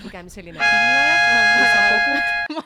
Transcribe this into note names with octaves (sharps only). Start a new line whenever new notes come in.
F5 G#5